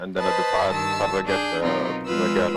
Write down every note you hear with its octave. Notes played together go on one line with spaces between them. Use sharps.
B4 C5 D#5 A5 B5
G2 D#3 A5 E6
D4 G#4 G6
B2 F#3 C4 D#4 F4 A#4
E2 G#3 B3 F4 B4 E6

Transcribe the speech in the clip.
عندنا دفعات تخرجت في مجال